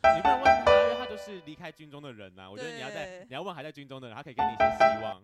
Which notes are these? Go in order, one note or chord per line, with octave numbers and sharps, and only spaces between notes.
E5 G5
F#5 A5
E5 G5
B4 D5
F#5 A5
E5 G5
E5 G5